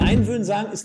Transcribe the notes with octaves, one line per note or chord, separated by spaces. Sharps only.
F3
G#3
G#2
D3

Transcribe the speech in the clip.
einen würden sagen, ist